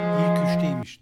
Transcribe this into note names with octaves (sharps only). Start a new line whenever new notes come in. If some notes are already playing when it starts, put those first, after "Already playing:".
Already playing: F3 G#3